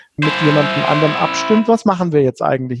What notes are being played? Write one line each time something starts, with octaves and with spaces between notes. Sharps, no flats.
E4 C5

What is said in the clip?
mit jemandem anderen abstimmt, was machen wir jetzt eigentlich?